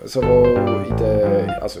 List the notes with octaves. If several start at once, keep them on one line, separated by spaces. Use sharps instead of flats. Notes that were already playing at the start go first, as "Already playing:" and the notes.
G1 A4
C5
G2 G3
D5
A1
G2 F3
F5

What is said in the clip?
sowohl in der, also